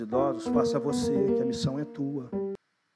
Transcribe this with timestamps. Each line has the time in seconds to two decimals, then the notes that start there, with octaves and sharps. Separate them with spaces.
0.12 F#4
0.18 E4
0.46 B3
0.53 A#3
0.89 B3
1.02 A#3
1.15 G3
1.28 A#3
2.32 G3